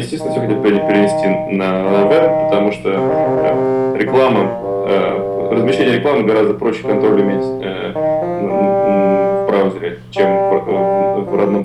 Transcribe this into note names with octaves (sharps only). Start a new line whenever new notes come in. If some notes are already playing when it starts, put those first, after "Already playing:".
D#3
C3
D#3
D#3
C3
D#3
C3
D#3
C3
C3
A#2
G2
C3
D#3
F3
G3
G3
F3
G3
F3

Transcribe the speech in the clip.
естественно, все хотят перенести на, веб, потому что э, реклама, э, размещение рекламы гораздо проще контроль иметь э, в браузере, чем в, в, в родном